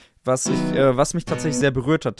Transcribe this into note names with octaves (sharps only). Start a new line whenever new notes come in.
D#3 F#3 B3 E4 B4
B2 F#3 B3